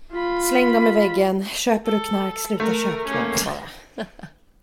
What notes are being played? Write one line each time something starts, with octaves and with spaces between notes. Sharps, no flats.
F4 B5
A4
A3 A#4
A#3 C#4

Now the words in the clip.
Släng dem i väggen. Köper du knark, sluta köp knark bara.